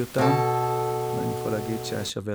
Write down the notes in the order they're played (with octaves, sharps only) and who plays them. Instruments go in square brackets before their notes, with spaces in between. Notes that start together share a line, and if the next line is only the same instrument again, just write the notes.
[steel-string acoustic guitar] B2 A4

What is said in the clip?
אותם, ואני יכול להגיד שהיה שווה